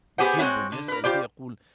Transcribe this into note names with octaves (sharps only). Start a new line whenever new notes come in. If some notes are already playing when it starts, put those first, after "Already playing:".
B3 G4 G#4 C5 F#5
G#3 C4 E4 F#4 C#5
D3
A#4 B4
F4 G4 C5 D5